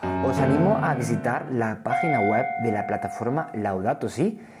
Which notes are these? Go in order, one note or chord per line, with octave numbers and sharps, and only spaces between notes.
F#2
D3 D#3 A3 C4
F5 F#5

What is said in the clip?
os animo a visitar la página web de la plataforma Laudato Si,